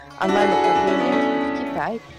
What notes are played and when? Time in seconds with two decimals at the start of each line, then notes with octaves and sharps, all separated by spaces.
0.23 E4
0.28 D4 F#4
0.40 E4 G#4
0.52 F#4 A4
0.64 E4 G#4
0.75 D4 F#4
0.87 C#4 E4
0.99 B3 D4
1.12 A3 C#4